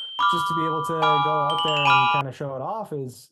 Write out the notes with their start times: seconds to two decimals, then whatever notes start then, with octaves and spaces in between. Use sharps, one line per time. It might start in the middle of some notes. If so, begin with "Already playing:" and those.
Already playing: G7
0.19 B5 D6 F6
1.02 G#5 B5 D6 F6
1.50 G7
1.58 F#7
1.68 F7
1.77 E7
1.85 G#5 B5 D6 F6 D#7